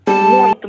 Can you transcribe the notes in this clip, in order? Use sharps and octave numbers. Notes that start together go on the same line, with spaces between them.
G3 A5